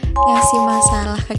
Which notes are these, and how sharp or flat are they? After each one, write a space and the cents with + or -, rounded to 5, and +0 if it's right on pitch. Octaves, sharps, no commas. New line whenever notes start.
C#5 +0 G#5 +0 C6 +0